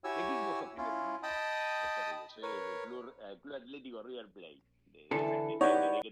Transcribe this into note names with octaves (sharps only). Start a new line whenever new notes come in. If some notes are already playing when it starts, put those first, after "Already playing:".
E4 F#4 G4 C#5 G#5 E6
C#4 E4 F4
D#5 G5 A5 B5 D#6
A#4 B4 C#5
D3 E3 E4 A4
D#4 G4 B4 C#5 D5 F#5